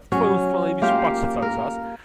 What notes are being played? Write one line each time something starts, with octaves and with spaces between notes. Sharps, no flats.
F#3 C#4
A#3 F4 G4 F5
A#4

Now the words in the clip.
w twoją stronę i widzisz, patrzy cały czas.